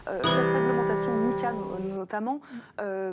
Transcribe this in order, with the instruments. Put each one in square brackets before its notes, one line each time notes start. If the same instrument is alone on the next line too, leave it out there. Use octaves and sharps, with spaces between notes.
[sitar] C3 [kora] E3 [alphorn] G3 [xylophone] B4 B5 D#6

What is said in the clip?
cette réglementation MICA notamment